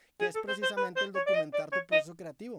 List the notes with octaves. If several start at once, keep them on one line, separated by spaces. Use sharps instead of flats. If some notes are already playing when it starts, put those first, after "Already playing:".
G#4
A4
C5
C5
B4
C5
C#5
D5
D#5
D5
C#5
D#5